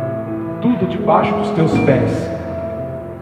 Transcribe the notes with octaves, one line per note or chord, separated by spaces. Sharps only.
G#3
A1 A#3 D7